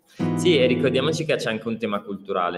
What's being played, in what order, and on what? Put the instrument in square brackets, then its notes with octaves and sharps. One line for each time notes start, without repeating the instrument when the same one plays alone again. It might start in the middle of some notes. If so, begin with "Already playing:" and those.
[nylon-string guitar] G#2 E3 B3 D#4 F4 F#4